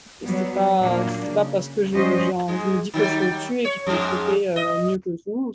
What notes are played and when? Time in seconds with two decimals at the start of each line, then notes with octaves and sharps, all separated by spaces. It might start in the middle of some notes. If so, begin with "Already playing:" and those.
0.25 F#3 G3 B3
0.81 A#2 F#3 A#3 D4
1.30 C#3
1.92 F3 G3 C#4 F#4 C5 D#5
2.48 G#2 G#3
2.94 D#3 F#3 G3
3.65 C#5
3.87 F2 G#2
4.56 D#5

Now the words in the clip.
c'est pas, c'est pas parce que je, je, me dis que je suis au-dessus et qu'il faut me traiter mieux que tout le monde.